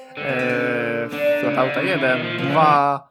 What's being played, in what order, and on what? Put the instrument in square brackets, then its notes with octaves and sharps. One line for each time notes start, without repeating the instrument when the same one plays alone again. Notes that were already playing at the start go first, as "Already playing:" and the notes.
Already playing: [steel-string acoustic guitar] C4
[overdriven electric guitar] D3
[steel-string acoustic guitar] B3
C4
C#4
[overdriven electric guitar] D3 [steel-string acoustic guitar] D4
[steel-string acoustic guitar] D#4
[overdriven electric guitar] C#3 [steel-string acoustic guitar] D#4
[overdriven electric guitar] D3
C#3
D3
E3
D#3
F3
[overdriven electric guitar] F3 [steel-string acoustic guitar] C#4
[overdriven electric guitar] E3
E3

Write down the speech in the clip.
e, Flatouta 1, No. 2,